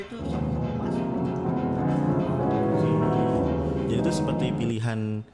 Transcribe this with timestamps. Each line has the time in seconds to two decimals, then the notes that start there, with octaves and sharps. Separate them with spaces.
0.19 D#2 C#3 F3 G#3 B3
0.51 A#2 F3 G#3
0.82 C3 F3 A#3
1.13 F2 C#3 F#3 A3
1.44 E2 B2 G#3 C4
1.76 F2 D3 F3 G#3 C4
2.07 F#2 C#3 F3 A3
2.39 A2 E3 G#3 C#4 F#4
2.70 F#2 D#3 G3
3.01 E3 A3 C4 D#4 F#4
3.32 D#2 C#3 F3
3.64 C#3 E3 G3 C4
3.95 F#2 D#3 G#3 B3 D#4
4.27 F2 D3 F3 G#3 B3
4.58 F3